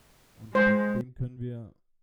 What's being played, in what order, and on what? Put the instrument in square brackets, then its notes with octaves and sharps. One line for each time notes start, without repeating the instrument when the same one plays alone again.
[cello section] G#3 [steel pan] C5